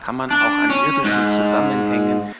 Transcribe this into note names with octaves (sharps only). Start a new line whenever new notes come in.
D4
C#4
G#2